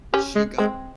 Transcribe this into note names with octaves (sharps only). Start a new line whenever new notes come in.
C#4 G4
G#3
G#3 C4